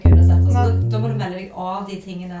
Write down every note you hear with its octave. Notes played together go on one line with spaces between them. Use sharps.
F2
E2
F2
F#2
A#2
C3